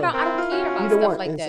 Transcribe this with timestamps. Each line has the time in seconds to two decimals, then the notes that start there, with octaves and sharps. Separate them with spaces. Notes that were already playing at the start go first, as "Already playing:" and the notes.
0.13 C4 A#4
0.26 E4
0.38 F4
0.52 C#4 F#4
0.90 E4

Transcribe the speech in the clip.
Not, i don't care about either stuff one. like and that.